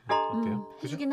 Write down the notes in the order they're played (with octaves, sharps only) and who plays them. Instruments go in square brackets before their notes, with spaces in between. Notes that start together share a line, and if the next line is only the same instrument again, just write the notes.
[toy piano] D4 G4 A4 D#5 A#5 C6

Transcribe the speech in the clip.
어때요? 음, 그죠? 해주긴